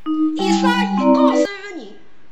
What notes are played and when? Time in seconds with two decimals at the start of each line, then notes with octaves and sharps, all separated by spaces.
0.06 D#4
0.39 G3 E4 G#5
0.75 G3 G#5
0.98 C4 E4 D5 A#5
1.29 D#4 B4 D5